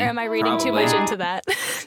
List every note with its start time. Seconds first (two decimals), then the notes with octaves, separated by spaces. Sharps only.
0.22 E4
0.74 G#3 D4 D#4 G4 G#4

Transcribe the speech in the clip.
Or am I reading too much into that?